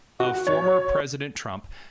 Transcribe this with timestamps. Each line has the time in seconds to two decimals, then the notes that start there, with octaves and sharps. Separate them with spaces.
0.20 F#4
0.47 C#5